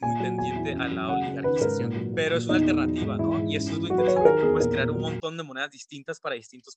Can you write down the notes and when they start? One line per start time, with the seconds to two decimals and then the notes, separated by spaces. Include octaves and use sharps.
0.03 A#2 G#5
0.20 F#3
0.38 E2 G#5
0.56 E3
0.73 F#2
0.91 F#3
1.08 C#3 F#5
1.26 C#3
1.43 D#3 B4
1.61 G#2 A#4
1.79 A#2
1.96 F#3
2.14 F#3
2.32 A#2
2.49 E2 D#4
2.67 E2
2.84 F#3
3.02 G#2
3.19 E3 E4
3.37 G#2
3.54 F#2
3.72 E3
3.90 F#3 F#4
3.98 B4
4.07 F#3 C#5
4.16 G#5
4.21 G#4
4.25 D#3 A#4
4.42 E2 G#4
4.60 A#2 A#4
4.78 A#2
4.95 F#3